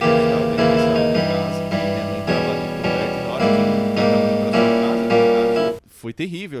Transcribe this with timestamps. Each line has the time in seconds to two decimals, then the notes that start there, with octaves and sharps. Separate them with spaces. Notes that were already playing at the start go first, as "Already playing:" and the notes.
0.01 D#2 C#3 E3 A#3 G4
0.58 D#2 C#3 E3 A#3 E4
0.77 E4
0.96 D#4
1.14 G2 E3 G3 D#4
1.71 G2 E3 G3
2.27 E2 B2 G3 C#4 G#4
2.84 E2 B2 G3 C#4
3.40 G#2 G3 A#3 E4
3.97 G#2 G3 A#3 D#4
4.53 A#2 G3 A#3 C#4 E4
5.10 A#2 G3 A#3 C#4
5.56 E4